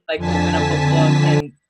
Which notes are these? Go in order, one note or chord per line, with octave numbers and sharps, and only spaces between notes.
F2 D3 G#5 A5 B6